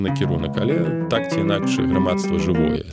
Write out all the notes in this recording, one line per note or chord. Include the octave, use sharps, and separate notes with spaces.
C#3
C#2
C#2
C#2
E3
E3
F2
C#4
E3
G3
C3
C3
G3
G3
G3
E2
A#3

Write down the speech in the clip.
накірунак. Але так ці інакш грамадства жывое.